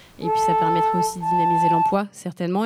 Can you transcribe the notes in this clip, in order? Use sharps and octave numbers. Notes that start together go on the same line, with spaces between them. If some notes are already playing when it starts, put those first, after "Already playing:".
A4
A5